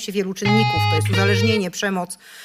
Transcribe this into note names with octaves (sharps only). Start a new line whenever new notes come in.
B2 G#4 G#5
G#2
A#4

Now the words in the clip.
się wielu czynników. To jest uzależnienie, przemoc,